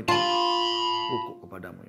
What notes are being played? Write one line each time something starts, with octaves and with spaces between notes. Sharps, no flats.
F4 A5 B5